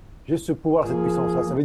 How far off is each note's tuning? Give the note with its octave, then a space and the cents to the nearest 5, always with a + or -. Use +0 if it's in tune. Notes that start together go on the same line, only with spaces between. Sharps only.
F3 -25 A#3 +0 G#4 +0